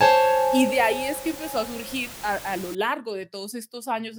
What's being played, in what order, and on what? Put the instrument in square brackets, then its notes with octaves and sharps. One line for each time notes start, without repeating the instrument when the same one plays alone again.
[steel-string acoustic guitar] C5 C#5 A5 [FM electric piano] G#5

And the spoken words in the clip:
y de ahí es que empezó a surgir a, lo largo de todos estos años,